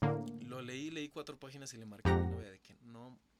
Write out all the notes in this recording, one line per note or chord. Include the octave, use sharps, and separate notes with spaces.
A2 D3 A#3
F2 G#2 G4 F#5 A#5 A#6